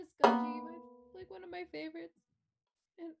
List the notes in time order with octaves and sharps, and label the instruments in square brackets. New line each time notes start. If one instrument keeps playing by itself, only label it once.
[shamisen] A#3 B3